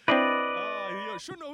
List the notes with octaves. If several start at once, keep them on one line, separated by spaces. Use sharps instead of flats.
C4 D4 E4 B4 D5 D#5